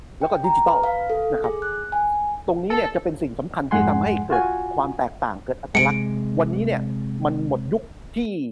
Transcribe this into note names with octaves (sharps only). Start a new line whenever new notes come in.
G5
A#5
B4
F5
A4
G#4
F#6
G#5
A4
F2 G#2 G#3 F#5 G#5 C6
F4 F#4 G#5
C3 G#3 C#7 D7